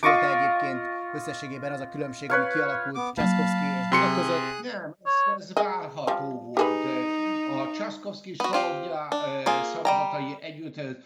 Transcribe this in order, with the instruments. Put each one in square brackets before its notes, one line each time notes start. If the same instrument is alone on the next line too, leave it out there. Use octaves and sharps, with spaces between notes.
[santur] F4 D#5 C#6 D6
B4 C#5 F5
[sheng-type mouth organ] B3 D6
[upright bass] F#3 A#3 [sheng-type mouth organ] F5 A5 B5
[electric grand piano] C3 C6 C#7 [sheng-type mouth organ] G#4 D#6 F#6
[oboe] C#5
[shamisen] G#4 D#5
F3 G3
[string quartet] D#4 [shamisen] G4 G#4 B4
[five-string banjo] B3 F#4
C4 F4 G4
D4
A#3 F4 G#4
G3 G5 A#5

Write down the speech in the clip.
volt-e egyébként összességében az a különbség, ami kialakult Császkowski és Duda között? Nem, ez, ez várható volt. A Császkowski és Halavgya szavazatai együtt